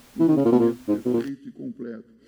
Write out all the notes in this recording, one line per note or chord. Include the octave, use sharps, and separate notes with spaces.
E3
D#3
C#3
A#2
B2
A#2
G#2
B2
A#2